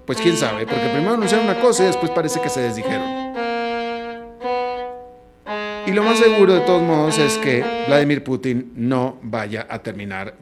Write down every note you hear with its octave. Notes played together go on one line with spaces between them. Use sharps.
A3
A#3
A#3
B3
B3
C4
A#3
B3
G#3
A3
B3
A3
A#3